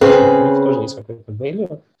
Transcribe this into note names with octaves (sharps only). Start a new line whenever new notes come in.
C#3 C4 G#4 B4